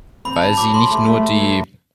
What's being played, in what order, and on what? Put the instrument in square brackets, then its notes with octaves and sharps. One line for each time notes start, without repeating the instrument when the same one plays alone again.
[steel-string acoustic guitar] C4 [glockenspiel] B5
[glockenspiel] A5
[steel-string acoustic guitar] D3 [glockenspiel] B5
[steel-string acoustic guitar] F#3 [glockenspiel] D6
[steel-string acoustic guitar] G4 [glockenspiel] C6
[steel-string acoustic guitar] A3
A3
A3
F#3